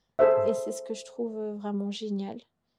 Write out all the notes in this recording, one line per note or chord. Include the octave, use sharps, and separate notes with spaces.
G#4 A4 C5 E5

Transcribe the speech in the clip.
Et D'accord. c'est ce que je trouve euh, vraiment génial.